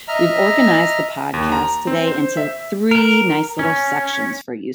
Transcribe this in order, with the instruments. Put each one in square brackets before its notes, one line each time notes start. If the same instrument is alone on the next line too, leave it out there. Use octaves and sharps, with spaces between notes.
[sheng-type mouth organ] D#5 E5 A#5 F6
[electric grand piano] D#2
A#5
C4
C5
E5
[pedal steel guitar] A#4
C#4